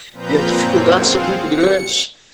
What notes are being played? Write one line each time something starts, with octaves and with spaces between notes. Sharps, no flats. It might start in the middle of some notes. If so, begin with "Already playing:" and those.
A#2 F3 C4 B4 A#5 G6
F#2 A#2 A#3 C4 C#5
C4 F4 G#4 C5 F5 F#5
C#7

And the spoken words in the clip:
e as dificuldades são muito grandes.